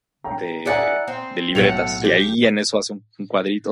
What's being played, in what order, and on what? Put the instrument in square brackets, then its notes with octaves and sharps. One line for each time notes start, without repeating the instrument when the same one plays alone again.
[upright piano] G5 A#5
[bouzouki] E4 D5 F#5 [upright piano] G#4 G#5 A#5
[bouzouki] C4
[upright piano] B1 F7 [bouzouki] A2 A4 F#5
[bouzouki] G4